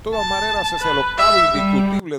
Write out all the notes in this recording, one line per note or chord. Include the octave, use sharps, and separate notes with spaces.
A5
B4
E5
G3